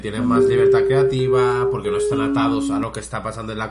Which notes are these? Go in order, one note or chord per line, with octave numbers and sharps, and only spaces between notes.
B3
G4
G4
G#4
C#4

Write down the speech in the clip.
tienen más libertad creativa, porque no están atados a lo que está pasando en la